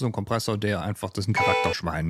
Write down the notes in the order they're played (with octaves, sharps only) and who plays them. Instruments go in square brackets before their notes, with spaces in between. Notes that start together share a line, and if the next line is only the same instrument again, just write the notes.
[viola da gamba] A4 B4 [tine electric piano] G5 B5 C#7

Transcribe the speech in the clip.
so ein Kompressor, der einfach, das ist ein Charakterschwein,